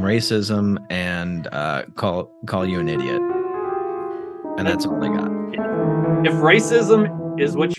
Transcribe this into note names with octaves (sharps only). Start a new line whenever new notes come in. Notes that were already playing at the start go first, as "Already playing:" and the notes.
Already playing: E4
F4
F4
F#4
G#4
G4
G4
G#4
D#4
D#4
D4
A3
G#3
A3
E3
D#3
E3
D#3
E3
E3
E3
F3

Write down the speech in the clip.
racism and uh call call you an idiot. And that's all they got. if racism is what